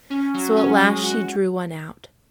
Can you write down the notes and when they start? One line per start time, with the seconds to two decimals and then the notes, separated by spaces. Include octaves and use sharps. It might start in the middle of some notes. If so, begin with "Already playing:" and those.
0.10 C#4
0.34 F#3
0.56 C#4
0.80 G#3
1.03 F#4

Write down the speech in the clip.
So at last she drew one out.